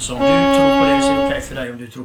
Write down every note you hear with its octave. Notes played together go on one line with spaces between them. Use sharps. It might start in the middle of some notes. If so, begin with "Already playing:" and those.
C#4 C#5